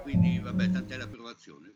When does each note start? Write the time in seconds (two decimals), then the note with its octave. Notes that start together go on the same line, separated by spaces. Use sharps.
0.13 G#2 F3
0.53 F#3